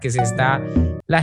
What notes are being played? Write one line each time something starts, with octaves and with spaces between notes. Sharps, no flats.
A#2 F#3 D5 F#5
D#3 D#5
C#5
E2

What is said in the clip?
que se está la